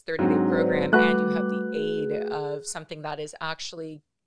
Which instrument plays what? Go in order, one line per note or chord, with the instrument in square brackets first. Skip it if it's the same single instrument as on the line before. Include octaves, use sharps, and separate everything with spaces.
[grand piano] G#2 F#3 C4 [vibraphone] D4
[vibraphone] B4 C5 D5
[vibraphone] G3 D6 [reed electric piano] A3 F#4 B4 [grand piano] F#6
[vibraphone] G#4